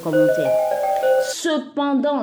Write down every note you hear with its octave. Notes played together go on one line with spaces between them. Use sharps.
C5
D#5
G#5
G5
D5
G5
C5
C#5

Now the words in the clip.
commentaires, cependant